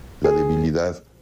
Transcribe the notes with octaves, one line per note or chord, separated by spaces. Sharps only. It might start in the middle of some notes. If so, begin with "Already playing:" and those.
G#4